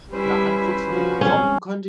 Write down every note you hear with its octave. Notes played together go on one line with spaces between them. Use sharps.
G3 C#4 E4 B4 C5
F3 F#4
C4 C#4